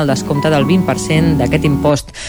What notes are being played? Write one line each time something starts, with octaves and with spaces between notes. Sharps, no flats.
G#2 F#3 G#4
B5
G#2 F#3 C#6
D#2 C#3 F#3
C#3 F#3 C#6